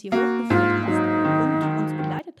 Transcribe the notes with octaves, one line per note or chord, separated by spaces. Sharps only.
A#3 F#4
G#2 F4
F#3 D#4
D#3
D#3
D#3